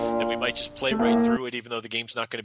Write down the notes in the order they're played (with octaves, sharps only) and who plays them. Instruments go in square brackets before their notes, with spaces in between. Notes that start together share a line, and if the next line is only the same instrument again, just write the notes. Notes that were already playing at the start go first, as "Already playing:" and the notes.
Already playing: [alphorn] A#2 [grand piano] D4
[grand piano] A3
[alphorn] A2 [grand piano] A#3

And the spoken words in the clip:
then we might just play right through it, even though the game's not going to